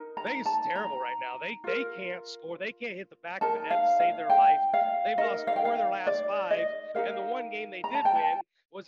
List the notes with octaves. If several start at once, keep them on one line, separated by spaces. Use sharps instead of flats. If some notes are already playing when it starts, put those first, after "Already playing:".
Already playing: D#4 A#4
A#5
A5
A#5
F4 A#4
D#4 A#4 A5
F5
F5
G5
F5
D#4 A#4 D#5
F5
G5
F5
D5
D#5
D#4 G4 A#4 F5
A#5
A5
G5
A5